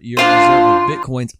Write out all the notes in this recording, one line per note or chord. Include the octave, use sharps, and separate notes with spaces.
D4 F4 C5